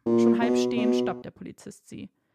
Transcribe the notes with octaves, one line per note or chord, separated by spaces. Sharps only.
A#2
B2
B2